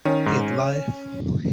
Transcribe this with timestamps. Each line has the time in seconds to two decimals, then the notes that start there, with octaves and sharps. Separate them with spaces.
0.05 D#3 C#4
0.26 G#2